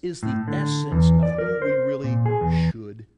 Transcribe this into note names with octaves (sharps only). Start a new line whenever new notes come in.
A2
D3
E2
D5
A#4
C5
A#2
G#4
E2